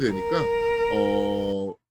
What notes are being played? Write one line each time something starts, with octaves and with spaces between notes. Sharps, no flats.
A#4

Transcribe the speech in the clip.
되니까 어,